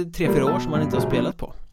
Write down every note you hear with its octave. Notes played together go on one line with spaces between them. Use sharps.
F3 G3 A3 A#3
B2 A5 E6
G2 B2
A#1 C#3 F#3 G3
F3 B3 D4